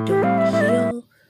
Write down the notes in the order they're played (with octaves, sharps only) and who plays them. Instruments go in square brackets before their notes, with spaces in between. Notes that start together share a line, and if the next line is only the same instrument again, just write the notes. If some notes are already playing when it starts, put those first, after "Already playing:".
Already playing: [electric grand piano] A2
[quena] G4
[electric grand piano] G3 C4 [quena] F5
[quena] E5
[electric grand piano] A2 [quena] E5
[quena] D5
E5